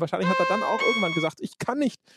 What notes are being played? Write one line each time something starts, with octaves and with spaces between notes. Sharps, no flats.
C5
C#6